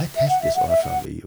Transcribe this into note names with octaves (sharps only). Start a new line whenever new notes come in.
E5
F#5
E5
F#5
E5
F#5